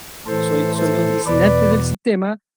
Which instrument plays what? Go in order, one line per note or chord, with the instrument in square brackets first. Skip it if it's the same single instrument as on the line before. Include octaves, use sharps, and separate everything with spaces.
[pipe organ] A2 E3 A4 C5
A4 C5
E2 B2 B4 D5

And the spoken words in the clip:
Soy, soy un disidente del sistema,